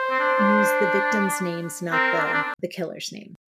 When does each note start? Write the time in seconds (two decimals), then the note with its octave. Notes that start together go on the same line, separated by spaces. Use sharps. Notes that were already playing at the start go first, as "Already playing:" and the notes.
Already playing: C5
0.10 C4
0.20 D4
0.39 D4
1.92 C4 A#4
2.18 D4
2.25 C4
2.33 D4